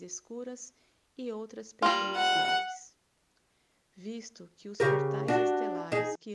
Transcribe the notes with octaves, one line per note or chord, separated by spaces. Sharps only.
G3 A#3 F4
F#5
C#3 G4 A#4
D4 F#4
D#4 G#4